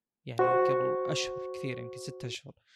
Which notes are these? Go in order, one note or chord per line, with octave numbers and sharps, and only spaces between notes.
F#4 C5 C#6